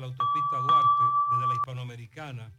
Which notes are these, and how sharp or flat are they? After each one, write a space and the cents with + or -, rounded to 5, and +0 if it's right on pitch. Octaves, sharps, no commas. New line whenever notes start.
D6 -30
D6 -20